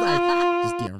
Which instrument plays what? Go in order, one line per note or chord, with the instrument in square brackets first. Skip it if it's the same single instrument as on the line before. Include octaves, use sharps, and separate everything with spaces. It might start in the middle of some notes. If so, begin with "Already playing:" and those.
Already playing: [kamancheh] F4